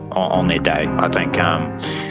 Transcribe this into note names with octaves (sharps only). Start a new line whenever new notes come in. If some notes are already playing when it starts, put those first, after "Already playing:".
Already playing: G#2 D#3 G3
A#3
C#2 C#3 F3 G#3 C4
C2 C3 F3 G#3
F4
D#4
C#4
G#2 F3 G#3 C4
D#3 G3